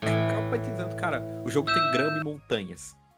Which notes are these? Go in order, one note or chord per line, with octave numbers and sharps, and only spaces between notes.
A2 E3
E5 E6 G6 E7